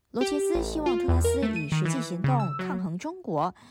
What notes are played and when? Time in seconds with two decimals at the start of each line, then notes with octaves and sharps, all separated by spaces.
0.21 G4
0.55 A1
0.86 F4
1.08 E2
1.24 A#4
1.43 A3
1.56 D#7
1.72 D#3
1.85 E3
2.24 C#3
2.40 E6
2.59 F#3